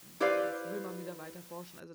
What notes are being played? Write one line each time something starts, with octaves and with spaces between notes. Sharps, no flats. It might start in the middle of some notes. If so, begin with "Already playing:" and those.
E4 G4 B4 C5 D5 F5